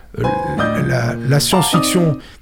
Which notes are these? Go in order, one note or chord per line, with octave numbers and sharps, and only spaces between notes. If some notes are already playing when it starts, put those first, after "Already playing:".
B4 C5 G#5
D2 A2 D5 D#5 D#6 G6
F3
A#2
F5 F#5 A5 A#5 D6
C4 D#4 D5 D6 D#6